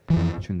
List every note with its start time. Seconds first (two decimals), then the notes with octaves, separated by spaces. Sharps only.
0.10 E3
0.13 F3
0.16 F2